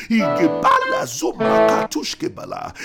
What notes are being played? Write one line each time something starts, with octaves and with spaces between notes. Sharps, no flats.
A2 E3 B3 D4 E5
C5
A2 E3 A3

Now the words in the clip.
Igebala zomakatushkebala.